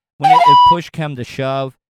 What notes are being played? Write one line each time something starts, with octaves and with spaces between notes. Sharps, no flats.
G5
F#5
B5
F5
B5